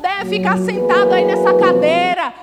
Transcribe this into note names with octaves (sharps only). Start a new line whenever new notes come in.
A#2 F#3
E2 F#3 A#3 G#4 B4
E2 C3 F3 F#3 G#3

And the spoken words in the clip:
deve ficar sentado aí nessa cadeira,